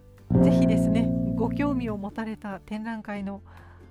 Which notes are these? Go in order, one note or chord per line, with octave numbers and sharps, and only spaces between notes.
A#1 C3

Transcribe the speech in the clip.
是非ですねご興味を持たれた展覧会の